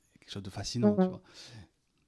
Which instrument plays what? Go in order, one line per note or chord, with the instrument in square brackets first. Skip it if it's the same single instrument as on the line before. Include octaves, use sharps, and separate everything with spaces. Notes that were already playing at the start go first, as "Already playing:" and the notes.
[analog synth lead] G#3
F#3